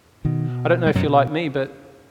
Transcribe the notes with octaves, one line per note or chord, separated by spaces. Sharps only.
B2 D#3
G3
F#2 B2 F#3